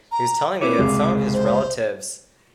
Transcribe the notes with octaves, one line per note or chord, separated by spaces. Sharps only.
A#5
A3 C4 E4 B4 C#5 D6
F#1 C2 G#3 G#4 F5
C5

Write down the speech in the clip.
he was telling me that some of his relatives